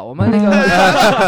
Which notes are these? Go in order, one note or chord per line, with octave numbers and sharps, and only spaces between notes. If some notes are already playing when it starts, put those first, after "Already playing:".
G#2
A#3
G#3